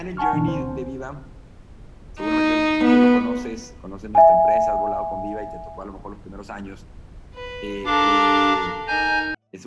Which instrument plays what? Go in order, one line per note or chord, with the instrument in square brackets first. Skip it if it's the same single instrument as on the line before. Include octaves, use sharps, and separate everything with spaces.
[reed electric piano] F#5 G#5 A5 C#6 F6
B2 D3 E3 D4
D2 C4 C5
[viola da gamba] D#4
B3
[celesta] E5 G#5
[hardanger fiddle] B4
[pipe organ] D4 F5 D6 [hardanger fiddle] A4 A#4
[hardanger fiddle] D#4 A#4 [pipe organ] G#5 G6